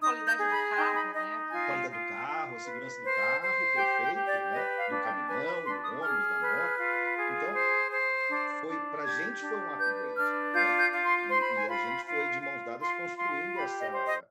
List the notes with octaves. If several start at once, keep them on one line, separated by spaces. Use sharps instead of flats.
D#4 D#6
G6
G#4
B5
D#4 G5
B5
D#4 D#5
F4 G#5
F4
F4
B4
C5
C5
G4 G5
G5
G4
D5
B4 D#5
F5
D4
G5
B4 G#5
B5
D4 C6
D#6
G#4 F6
B4
F4
G#4
C5
C5
D4
D4
G4 G#6
D4
B4 G6
D4 F6
F4 G6
G6
F4
C6
C5 C6
B5
G#5
F4 B5
F4
F4
F4 C6
F4 C6
G4 B5
D#5
C5
D#5